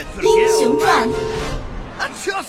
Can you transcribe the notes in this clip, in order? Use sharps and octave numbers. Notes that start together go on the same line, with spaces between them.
F#4 G#4 A4 A#5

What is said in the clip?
英雄传。